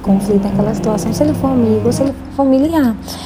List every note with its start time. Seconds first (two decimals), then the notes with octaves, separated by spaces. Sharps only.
0.06 D2 G3
0.30 G3
0.53 D3 G3
0.76 F3
1.00 G#1
1.46 G#2
1.87 F3
1.92 D#3